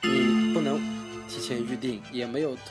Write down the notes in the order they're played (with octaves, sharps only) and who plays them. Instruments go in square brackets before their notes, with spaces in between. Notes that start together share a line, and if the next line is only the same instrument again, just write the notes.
[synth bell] A3 F4 D#6 C7 F#7